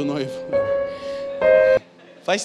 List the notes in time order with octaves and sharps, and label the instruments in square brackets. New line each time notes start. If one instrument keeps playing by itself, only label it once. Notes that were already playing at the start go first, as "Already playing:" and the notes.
Already playing: [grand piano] C5
C#5
C5 D#5